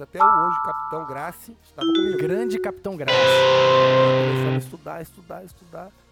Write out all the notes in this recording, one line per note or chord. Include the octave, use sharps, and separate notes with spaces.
A5 B5 D6 E6 F6
E4
F#4
C3 B4 C5